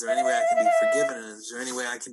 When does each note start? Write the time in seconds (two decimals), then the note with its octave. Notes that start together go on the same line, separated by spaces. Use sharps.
0.08 E5
0.16 F5
0.24 E5
0.32 F5
0.40 E5
0.48 F5
0.56 E5
0.64 F5
0.72 E5